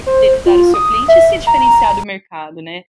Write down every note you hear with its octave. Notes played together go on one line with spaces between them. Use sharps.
C5
F4
D#6
E5
A#5